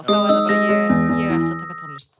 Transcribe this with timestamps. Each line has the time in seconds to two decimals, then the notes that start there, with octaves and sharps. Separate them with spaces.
0.08 G#3 D#6
0.29 D#4 E6
0.49 G#3 A#6
0.69 G#3
0.89 E2
1.09 E2
1.30 E3